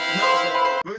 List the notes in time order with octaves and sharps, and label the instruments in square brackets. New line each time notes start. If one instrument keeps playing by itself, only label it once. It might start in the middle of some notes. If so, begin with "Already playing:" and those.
Already playing: [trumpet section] C4 E4 B4 F5
[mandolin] C5
B4
C5